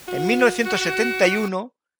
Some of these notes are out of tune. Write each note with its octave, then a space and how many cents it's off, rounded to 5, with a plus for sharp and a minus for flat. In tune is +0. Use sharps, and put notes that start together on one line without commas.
F#4 -35
F#4 +25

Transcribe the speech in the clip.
En 1971,